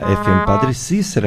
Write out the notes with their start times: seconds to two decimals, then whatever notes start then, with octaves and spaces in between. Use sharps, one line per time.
0.02 G#3
0.23 G#3
0.46 A3